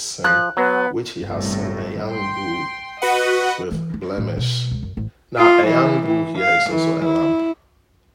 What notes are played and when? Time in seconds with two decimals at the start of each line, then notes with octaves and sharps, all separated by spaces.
0.24 F3 F#6
0.57 F#3 B3
1.22 G1 C2 A2
2.09 G5 C6
3.02 F#4 B4 D#5 F#5
3.71 E3
3.94 D4
4.18 A2
4.37 B2
4.71 C#2
4.82 F#2
4.97 A1
5.38 F4
5.68 E3
6.06 E3
6.39 F5
6.70 E3
7.05 E4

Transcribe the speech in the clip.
sin, which he has sinned, a young bull with blemish. Now, a young bull here is also a lamb.